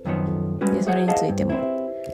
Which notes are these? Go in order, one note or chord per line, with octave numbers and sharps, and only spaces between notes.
F#2 D#3 F3 B3 C#5
G3 G#3 C#4 F#4 B4
F#4 G#4 C5 C#5 F#5
G#4 D#5 F5 F#5 A5
G2
C4 E4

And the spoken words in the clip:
でそれについても